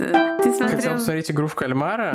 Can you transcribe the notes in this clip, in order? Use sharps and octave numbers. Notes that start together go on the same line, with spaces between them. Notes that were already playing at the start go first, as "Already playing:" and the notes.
E4 G5
G4
A3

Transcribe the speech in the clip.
Э, ты смотрел... Хотел посмотреть игру в кальмара.